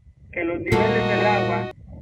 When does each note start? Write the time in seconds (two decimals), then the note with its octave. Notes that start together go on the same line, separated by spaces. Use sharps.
0.72 E2 A#2 G3 G#3 A#3 F#4 A4 D#5